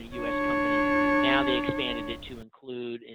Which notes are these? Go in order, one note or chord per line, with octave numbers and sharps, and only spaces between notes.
D4 C#5